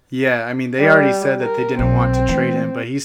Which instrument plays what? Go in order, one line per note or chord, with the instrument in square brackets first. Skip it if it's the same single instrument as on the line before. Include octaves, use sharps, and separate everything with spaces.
[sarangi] G3
A#4
[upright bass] B1 [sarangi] C4
[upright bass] E3 A3